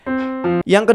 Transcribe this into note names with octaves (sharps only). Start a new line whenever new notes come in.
C4
F3